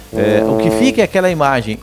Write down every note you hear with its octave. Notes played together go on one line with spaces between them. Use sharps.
A2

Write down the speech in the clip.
É, o que fica é aquela imagem.